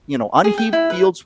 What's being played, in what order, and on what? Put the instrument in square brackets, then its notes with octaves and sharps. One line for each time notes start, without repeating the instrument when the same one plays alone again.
[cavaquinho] G#4
G5
E4
B4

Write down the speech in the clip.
you know, unheaved fields